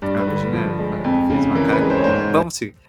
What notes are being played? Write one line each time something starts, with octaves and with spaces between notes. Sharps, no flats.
G2 D5
B4
D3
B4
F3
G#3
F2
C#3
E3 A#4
B4
G#3
C5
C#5
G#2 C5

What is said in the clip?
A Virginia fez uma cara. Vamos seguir.